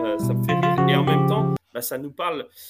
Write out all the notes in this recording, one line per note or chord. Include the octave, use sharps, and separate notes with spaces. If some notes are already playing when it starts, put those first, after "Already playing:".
Already playing: E4
B2 G3
C#3 F3 F4
F4
C#3 F3 F#4
C#3 F3 G4
C#3 F3